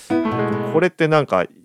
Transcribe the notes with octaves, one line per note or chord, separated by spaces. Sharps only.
B3 E4
A3
B2
G#3
B2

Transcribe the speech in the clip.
えっと、これってなんか